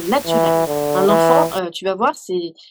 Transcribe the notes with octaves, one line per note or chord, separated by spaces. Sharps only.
E3
D3
E3